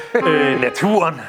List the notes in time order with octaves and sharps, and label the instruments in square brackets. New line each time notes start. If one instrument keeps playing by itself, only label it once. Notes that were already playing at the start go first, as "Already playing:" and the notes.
Already playing: [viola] A#4
[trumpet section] C4 [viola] G#4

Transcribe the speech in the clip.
øh, naturen.